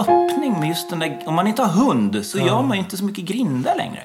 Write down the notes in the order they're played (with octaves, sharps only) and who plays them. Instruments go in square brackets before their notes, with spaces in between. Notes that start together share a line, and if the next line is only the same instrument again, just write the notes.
[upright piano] F4 G#5